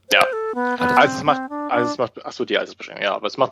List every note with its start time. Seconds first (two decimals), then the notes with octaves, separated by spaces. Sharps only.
0.09 C5
0.33 A4
0.55 B3
0.79 B3
1.01 C4
1.25 C4
1.49 D4
1.72 D4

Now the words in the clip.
Ja. Ah, also es macht, also es macht, ach so, die Altersbeschränkung, ja, aber es macht